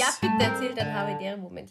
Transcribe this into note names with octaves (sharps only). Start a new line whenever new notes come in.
A3
C4 A#4
D3